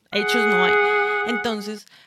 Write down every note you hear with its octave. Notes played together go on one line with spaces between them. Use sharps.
G#4 F#5